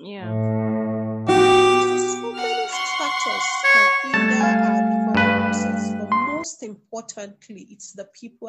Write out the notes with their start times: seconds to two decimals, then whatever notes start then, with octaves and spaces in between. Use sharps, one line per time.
0.21 A2
1.28 B3 F#4 G4
2.36 F#5 F6
2.71 F#5 C6 C#6
3.64 C#5
4.14 G3 A3 A5
4.41 F5 G#5
5.15 G2 B4
6.12 C6